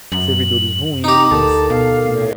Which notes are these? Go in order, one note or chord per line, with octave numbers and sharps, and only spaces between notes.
F#2 F#7
D#4 G4 A#5
D2 A4 A#4 A5
B2 F5